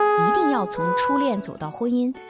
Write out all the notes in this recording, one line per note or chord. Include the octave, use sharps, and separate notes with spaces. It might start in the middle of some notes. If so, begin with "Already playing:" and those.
Already playing: G#4
B4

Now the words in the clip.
一定要从初恋走到婚姻，